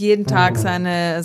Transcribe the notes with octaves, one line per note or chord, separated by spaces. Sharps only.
C3
B2
A#2
A2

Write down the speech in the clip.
jeden Tag seine,